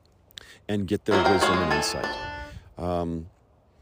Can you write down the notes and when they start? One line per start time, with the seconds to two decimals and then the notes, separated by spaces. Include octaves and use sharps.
1.11 F#3 G#3 A#3 E4
1.24 A#4 F5 G5
1.41 G#3 F#4 C#5 F5
1.54 G#3
1.71 E3 A4 G#5
2.04 D4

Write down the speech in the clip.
and get their wisdom and insight. Um,